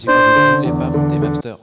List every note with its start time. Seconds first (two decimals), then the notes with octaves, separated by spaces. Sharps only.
0.08 D4 C5
0.36 D3
0.65 E2
0.94 D3
1.22 D3